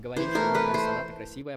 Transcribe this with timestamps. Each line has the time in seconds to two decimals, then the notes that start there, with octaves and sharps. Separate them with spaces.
0.16 E3 C5
0.35 A3 A#4
0.54 A3 B4
0.74 A3 C5